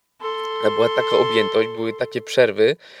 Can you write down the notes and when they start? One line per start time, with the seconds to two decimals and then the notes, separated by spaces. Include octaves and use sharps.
0.20 A4 C6